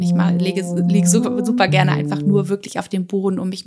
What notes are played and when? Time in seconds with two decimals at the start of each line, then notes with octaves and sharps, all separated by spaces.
0.01 F3
1.18 B3
1.68 D3